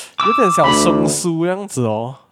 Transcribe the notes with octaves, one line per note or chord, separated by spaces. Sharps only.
D6 E6
D2 B5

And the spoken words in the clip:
有点小生疏这样子哦。